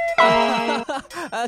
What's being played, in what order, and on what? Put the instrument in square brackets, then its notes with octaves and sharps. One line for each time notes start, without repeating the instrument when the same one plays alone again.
[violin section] A#3 G#4 E6 [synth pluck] E5 B5